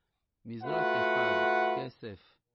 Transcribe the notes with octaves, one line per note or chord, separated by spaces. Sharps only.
A3 F4 F#4 B4 F#5